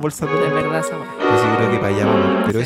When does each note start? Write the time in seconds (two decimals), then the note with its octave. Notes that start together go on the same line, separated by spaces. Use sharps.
0.23 B3 G#4 C#5
0.66 A#4
1.19 D4 F#4 A#4 B4 D#5
1.55 G3
2.00 F#3 G3 A3 A#3 C4 C#4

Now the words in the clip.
bolsas de pan. Es verdad esa wea. Entonces yo creo que para allá vamos. Pero Sí.